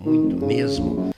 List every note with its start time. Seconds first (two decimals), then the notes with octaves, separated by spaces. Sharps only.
0.05 D#3
0.22 F1
0.42 C#3
0.76 A#1
0.97 F#2